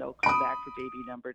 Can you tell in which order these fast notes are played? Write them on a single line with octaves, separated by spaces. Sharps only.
D7 B5 D#6